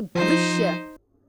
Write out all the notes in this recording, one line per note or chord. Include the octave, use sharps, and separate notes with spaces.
F3 D#4 C5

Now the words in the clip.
भविष्य